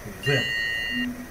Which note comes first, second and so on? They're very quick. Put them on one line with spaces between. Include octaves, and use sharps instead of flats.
F7 A#6 B6 F#7